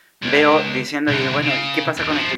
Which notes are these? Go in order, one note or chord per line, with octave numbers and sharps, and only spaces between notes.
C#2
C2 D3
C#3
D#2
F#2 F3